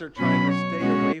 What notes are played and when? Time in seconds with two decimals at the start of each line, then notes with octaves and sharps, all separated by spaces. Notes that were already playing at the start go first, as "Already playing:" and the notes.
0.17 B2 F#3 C#4 B5
0.49 C#5
0.81 B2 G#3 C#4 F#4